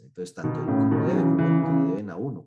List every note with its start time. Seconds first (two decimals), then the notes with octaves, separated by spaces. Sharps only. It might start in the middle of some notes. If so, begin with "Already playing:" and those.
0.44 B2 D#3
0.67 A2 C#3
0.91 B2 D#3
1.07 F#3
1.15 C#3 E3
1.39 C#3 E3
1.62 C#3 E3